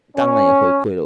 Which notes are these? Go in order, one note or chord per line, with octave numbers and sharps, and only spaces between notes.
C#4